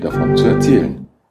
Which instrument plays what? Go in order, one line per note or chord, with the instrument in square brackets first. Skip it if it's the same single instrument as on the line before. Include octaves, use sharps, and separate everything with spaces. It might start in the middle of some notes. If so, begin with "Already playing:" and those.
[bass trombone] G1 [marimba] C#3 G3 [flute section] G4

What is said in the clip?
davon zu erzählen.